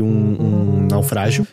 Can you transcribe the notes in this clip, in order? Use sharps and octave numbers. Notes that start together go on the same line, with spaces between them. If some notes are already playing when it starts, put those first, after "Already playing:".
C3
D#3
F3
C#3
C#3